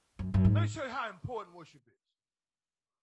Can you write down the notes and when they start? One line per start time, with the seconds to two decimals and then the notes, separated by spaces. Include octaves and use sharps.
0.19 F#2
0.34 F#2
0.45 G#2